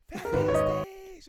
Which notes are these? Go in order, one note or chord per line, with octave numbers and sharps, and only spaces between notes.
A#4
G#1 B4
C#5
D#5